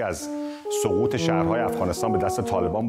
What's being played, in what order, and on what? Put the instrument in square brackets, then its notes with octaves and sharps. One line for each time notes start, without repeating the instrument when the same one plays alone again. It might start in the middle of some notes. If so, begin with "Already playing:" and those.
[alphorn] D4
G#4
E3
A#3
F#4
A#3